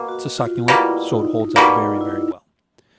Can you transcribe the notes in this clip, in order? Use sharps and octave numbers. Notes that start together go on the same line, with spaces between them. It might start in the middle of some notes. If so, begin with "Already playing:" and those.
Already playing: B2 A#3
F#4
F4
B2 G3 A#3 E4
D#4
B2 G3 A#3 D#4
F4
E4